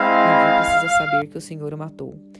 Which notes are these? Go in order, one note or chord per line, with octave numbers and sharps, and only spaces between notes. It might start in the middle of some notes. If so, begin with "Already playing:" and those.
Already playing: G#3 C4 E4 F5